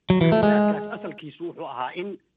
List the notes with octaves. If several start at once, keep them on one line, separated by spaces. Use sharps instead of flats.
F#3
E3
A3
G#3